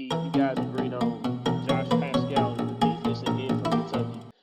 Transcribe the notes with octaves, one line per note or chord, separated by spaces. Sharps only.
E3 A#4
C#3
B1
B1
A#3
B2
B1 A#4
B1 C#5
A#3 B4
B2 C#5
A#1 G#4
A#1
A#3 G#4
A#2
A#1 A#4
A#1
E4
A#3 G4
A#2